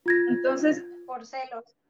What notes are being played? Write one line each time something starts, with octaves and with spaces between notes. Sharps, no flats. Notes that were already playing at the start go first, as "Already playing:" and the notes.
F4 G#6 A#6